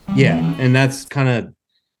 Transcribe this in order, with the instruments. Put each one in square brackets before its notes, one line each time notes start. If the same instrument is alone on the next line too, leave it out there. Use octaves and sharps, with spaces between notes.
[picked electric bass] G3
E3
B3
E3
C#4